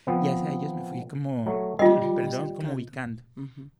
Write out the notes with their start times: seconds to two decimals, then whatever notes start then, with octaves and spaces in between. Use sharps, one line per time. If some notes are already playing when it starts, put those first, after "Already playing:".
0.07 F3 B3 C4
1.46 F#3 A3
1.79 G3 F4 D#5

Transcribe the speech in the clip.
y hacia ellos me fui como, perdón, como ubicando,